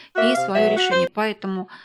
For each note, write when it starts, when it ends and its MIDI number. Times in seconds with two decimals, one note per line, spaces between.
0.16 0.34 58
0.16 0.34 66
0.16 0.34 76
0.34 0.46 48
0.34 0.46 77
0.54 0.73 47
0.54 0.73 54
0.54 0.73 76
0.76 0.89 66
0.90 1.02 72